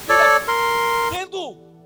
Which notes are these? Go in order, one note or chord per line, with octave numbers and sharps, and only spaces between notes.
A4 C#5 D5
A#4 C6